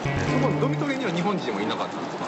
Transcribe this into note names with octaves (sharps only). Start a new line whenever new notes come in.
C#3
F#2
D3